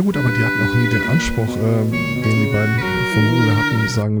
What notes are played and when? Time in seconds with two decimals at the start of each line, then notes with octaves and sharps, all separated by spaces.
0.14 G2 B4
0.59 G2
1.03 A#2
1.48 B2
1.93 A#2 C#5
2.15 B2
2.22 C#5
2.37 C#3
2.52 F#4
2.78 B4
2.82 F#3 A#4
3.12 E3
3.19 D3
3.26 E3
3.42 D3
3.72 F#2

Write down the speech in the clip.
gut, aber die hatten auch nie den Anspruch, äh, den die beiden von Google hatten, sagen,